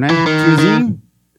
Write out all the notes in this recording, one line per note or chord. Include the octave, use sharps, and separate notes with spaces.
E3
D#3
D#3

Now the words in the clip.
né? Tiozinho